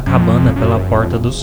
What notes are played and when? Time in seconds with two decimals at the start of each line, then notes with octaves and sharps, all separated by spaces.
0.06 F#2
0.17 F2
0.56 F#2
0.94 F2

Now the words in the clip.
cabana pela porta dos